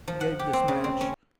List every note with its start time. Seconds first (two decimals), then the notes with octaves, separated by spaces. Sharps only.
0.08 F3
0.21 F#5
0.39 G4
0.53 C4
0.68 C#3
0.84 C4
1.01 C#4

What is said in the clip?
gave this match